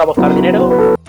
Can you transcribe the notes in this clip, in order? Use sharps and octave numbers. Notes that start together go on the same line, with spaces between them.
C#3 F#3 B3 E4
F#4
F#4
B4
A4